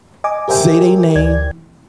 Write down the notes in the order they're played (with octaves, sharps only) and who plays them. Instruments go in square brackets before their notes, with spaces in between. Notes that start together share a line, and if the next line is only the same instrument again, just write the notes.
[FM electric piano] D#5 G#5 D6
G4 A#4 C5 E5 G5 G#5
D2 D5 G#6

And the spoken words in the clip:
say their name,